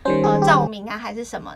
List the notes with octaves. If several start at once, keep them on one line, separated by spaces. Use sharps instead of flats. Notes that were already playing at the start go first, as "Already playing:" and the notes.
D#3 G3 C#4 C5
G#4
G4